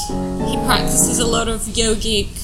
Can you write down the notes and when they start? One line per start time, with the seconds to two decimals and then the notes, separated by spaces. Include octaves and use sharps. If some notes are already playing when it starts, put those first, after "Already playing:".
Already playing: G#5
0.09 F#2 C#3 F#3 C#4
0.39 D#2 D#3 A3 C#4 A5
0.54 G#5
0.69 F#2 D#3 G#3 F#5
0.99 F#2 E3 G#3